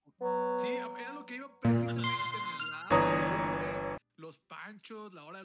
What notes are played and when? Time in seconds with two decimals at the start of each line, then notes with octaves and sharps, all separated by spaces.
0.21 F#3 B3
1.65 A#2
2.04 C6
2.60 F6
2.90 G1 E3 D4 C#5 A#5 D#6